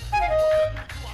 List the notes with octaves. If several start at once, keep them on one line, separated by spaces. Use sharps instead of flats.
G#5
F5
D#5